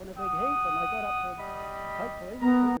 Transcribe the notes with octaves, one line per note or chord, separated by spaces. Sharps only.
F#5 D#6
G3 D#5 B5
B3 A#4 A#5